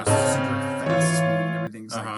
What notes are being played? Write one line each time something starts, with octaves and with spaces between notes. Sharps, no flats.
G#2 C#3 C4 C#4 D#5 A5
E3 F4 C#5